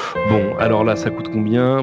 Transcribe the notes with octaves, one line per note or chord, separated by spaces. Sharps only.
F2 C5
C5
E3 D5